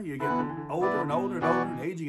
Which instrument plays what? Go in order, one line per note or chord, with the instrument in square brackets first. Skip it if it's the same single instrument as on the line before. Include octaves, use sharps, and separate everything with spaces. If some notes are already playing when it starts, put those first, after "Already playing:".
[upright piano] D3 [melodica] E4 B4 F#5
[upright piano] B2 E3
D3
E3
D3
[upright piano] B2 [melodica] B3 E4 D5
[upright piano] D3
B2
[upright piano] B2 E3 [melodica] B3 F#4 D5 F#5